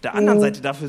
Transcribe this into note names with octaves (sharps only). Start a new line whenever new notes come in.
G#3